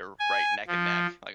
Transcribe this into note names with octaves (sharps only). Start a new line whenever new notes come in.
G#5
F3